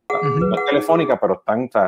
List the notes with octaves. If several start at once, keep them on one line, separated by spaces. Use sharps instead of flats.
G#4 F#5
G#4
B4
G#4 F#5
D#4
G#4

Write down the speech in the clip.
no es telefónica, pero están,